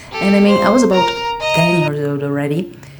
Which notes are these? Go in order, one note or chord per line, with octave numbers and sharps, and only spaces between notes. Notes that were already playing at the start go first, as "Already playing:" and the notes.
G4 A4
C5
A#4 A#5
D#5 A#5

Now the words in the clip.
and I mean, I was about 10 years old already